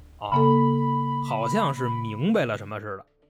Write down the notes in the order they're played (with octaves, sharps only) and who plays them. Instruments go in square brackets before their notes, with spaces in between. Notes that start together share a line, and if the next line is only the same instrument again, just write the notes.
[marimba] C#3 A#3 A4 [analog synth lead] B5